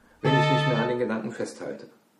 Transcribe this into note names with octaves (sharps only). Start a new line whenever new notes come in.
D3 A4 D#5 A5